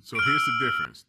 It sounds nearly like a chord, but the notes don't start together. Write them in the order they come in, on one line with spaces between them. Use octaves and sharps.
D7 F6 F#7 E6